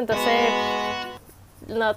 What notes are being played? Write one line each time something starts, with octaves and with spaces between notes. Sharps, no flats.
G#3 B3 F#4